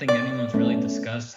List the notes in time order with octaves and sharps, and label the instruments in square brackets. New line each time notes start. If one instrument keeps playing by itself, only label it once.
[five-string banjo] D5
[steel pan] A3 B3 C#4